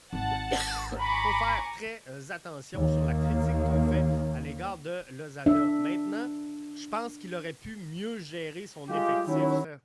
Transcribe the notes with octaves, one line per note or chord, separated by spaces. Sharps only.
G#1 F#5 A5
G#5 A#5 B5 C#6 D6
D#2 A#3
D4 E5
G3 G#3 F4 G4
D#3 F#3 C#4 E4